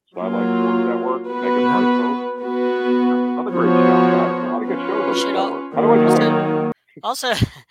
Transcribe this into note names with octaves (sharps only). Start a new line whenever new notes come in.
F#3 A#3 F4
B3 F#4 B4
B3 F#4 B4
F3 B3 F#4 C#5
C#4 F4 B4
D#3 F#3 A#3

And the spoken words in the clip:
Sideline Sports Network. Megan Yeah. Price host. You know, another great show, guys. A lot of good shows on this Should al- network. How do I join? Also, Also,